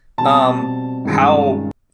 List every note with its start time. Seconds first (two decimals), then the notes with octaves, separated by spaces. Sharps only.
0.18 B2 G3 C4 A5
1.05 G2 D#3 G#3 C#4 F4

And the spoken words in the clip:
um, how